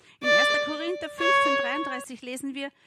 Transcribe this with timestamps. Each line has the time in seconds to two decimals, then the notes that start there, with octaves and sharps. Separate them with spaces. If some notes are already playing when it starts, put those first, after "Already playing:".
0.23 D5
1.19 C#5